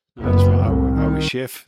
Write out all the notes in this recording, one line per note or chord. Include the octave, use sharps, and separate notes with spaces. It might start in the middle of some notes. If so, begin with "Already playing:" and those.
F#1 B3
C2 A2
D#3